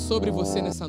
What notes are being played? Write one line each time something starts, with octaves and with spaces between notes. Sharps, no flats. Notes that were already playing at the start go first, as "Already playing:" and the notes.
Already playing: B2 A3 D#4
G2
E3 A3 C4 F#4 A4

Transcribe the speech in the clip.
sobre você nessa